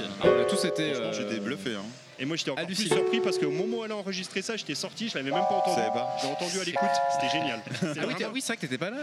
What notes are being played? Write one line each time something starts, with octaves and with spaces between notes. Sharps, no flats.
F#4 G#4 B4 C5 D5
F#4 A4
C#5 D#5 F#5 G5 B5 D6
C#5 F5 G#5 B5 F6 A6